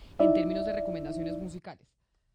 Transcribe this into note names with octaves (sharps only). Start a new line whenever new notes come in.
D#4 E4 D5 E5